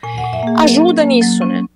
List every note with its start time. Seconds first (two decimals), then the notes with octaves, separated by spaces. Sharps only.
0.03 A#2 G#5
0.18 F#5
0.24 A#2
0.33 E5
0.43 A#3 G#4
0.63 F#3 A#4
0.82 C#4
1.02 A#3
1.22 F#3
1.42 C#4